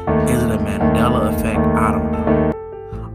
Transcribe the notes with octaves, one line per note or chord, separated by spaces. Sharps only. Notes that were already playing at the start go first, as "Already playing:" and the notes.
D#2 D#3 A3
D#2 D#3 A3
D#2 D#3 A3
D#2 D#3 A3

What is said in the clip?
Is it a Mandela effect? I don't know.